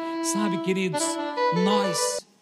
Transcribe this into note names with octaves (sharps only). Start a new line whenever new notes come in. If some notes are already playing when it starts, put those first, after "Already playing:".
Already playing: E4
D4
E4
D4
B4
A4
B4
D5
B4